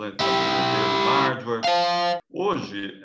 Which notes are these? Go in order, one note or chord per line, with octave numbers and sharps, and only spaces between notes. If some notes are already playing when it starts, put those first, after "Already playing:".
E4 G4
C5 F5